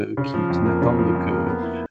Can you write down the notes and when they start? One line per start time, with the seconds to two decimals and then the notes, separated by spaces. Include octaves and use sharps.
0.17 C#3
0.34 F3
0.50 F2
0.65 A#3
0.82 C#3
0.99 F3
1.15 F2
1.30 A#3
1.46 B3
1.62 E4